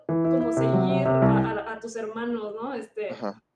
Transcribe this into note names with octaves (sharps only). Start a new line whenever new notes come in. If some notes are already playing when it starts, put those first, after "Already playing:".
E3
E4
E4
C3
F#3
C3
C3
C2